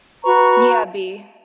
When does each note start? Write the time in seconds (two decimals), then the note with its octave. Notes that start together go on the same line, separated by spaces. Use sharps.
0.25 F#4 B4 A#5 C#6